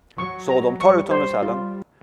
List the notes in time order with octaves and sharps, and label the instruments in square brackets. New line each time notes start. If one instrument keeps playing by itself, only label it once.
[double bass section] F#3 [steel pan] C#6
[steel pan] A#5
[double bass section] G3 [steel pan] C#6
[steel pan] C5
[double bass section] G3 [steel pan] F4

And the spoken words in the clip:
Så de tar ut honom ur cellen